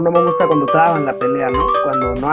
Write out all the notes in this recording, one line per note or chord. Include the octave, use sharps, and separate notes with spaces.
B4 D6
C#6
G4 C6
C#6
D5 D6
G4
B4 D#6
G4
C6
C#6
D6
D5 D#6
E6
G4